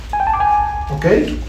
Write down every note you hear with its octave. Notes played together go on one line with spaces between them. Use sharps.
G#5
G5
A5
D6
G#5